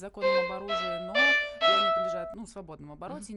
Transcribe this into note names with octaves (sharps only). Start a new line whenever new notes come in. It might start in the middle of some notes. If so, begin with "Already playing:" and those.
C5
E5
D5
E5